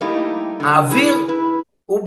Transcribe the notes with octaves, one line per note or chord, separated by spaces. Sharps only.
G3 A3 A#3 D#4 E4 G4
D3 F#3
E4 G#4 B4
E4 B4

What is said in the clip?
האוויר הוא